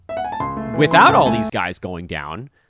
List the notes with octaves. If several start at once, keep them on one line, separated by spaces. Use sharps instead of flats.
E5
F#5
G#5
A5
C#2 C6
A3
E3
C#3 C6
C#2 A5
A5
A3 G#5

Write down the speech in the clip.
without all these guys going down,